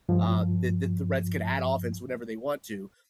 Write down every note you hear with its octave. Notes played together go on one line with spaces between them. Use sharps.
G2 F3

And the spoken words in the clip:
uh, that, that the Reds can add offense whenever they want to.